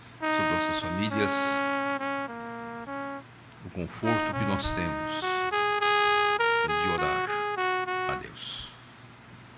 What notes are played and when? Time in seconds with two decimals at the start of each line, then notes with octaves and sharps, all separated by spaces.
0.22 D#4
0.81 D#4
1.11 C#4
1.99 C#4
2.28 A#3
2.87 C#4
4.05 D#4
4.33 C#4
4.63 D#4
5.22 F#4
5.52 G#4
5.81 G#4
6.39 A#4
6.69 G#4
6.98 F#4
7.27 G#4
7.57 F#4
7.86 F#4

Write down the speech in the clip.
sobre nossas famílias, o conforto que nós temos é de orar a Deus.